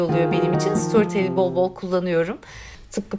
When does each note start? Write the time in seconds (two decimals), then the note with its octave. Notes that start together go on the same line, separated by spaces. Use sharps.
0.09 D#3 F4 G#4
0.31 F#3 F4 G#4
0.53 D#3 D#4 F#4
0.75 F3
0.97 F3
1.18 C3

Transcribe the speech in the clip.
oluyor benim için. Storytel'i bol bol kullanıyorum. Tıpkı